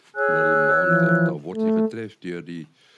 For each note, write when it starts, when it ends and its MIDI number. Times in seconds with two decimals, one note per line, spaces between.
0.16 0.71 68
0.16 1.26 73
0.16 1.26 88
0.16 1.26 90
0.84 1.29 52
0.84 1.29 53
1.53 1.85 57